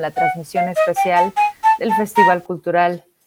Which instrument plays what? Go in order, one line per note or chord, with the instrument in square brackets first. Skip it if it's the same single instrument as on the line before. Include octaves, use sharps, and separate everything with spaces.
[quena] F#5
F5
D#5
G5
A5
G#5
A5
A5
A#5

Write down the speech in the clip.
la transmisión especial del Festival Cultural